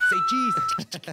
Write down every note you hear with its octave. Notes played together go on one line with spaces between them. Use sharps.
F#6
E6